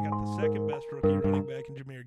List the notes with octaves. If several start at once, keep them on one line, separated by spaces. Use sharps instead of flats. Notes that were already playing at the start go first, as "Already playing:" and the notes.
Already playing: G#2 G#5
C6
A#4
A#5
G2 A#4
G2
A#5